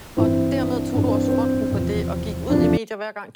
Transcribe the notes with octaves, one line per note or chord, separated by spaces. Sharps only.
G2 E3 C4 E4
D4
G2 E3 D4
C4
C4
E2 C3 F3
E2 C3 F3 D4